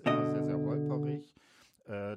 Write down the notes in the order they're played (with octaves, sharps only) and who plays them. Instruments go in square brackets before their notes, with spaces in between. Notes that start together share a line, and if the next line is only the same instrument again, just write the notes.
[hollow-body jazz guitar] B2 D3 D#5